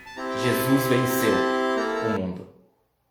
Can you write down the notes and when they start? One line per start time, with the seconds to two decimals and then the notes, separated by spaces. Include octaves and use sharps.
0.06 A5
0.16 C4 E4 G4 A#5
0.30 G5
0.43 A5
0.96 C6
1.10 A#5
1.19 G5
1.23 A5
1.76 A#3 E4 A4 A#5
1.96 A#5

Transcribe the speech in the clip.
Jesus venceu o mundo.